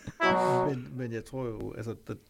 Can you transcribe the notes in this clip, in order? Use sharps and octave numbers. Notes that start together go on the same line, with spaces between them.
B2 F#3 E4